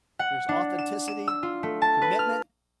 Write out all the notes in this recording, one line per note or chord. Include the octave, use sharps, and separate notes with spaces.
F#5
D4
E7
E7
E6
F4
A3
A5
B4
F6